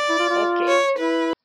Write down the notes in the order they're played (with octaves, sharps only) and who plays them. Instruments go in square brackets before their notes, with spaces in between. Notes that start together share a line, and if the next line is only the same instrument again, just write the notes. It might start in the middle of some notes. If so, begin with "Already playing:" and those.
Already playing: [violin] D5
[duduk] E4
F4
F4
[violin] C#5
[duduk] E4 [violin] B4